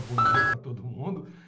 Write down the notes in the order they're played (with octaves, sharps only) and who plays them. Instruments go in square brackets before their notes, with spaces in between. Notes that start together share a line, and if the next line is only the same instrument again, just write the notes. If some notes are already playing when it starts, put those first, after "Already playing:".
[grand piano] E6
F#6
G#6